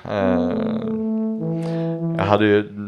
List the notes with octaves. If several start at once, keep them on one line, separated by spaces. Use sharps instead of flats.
B3
A3
A3
E3
E3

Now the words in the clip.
Eh, Jag hade ju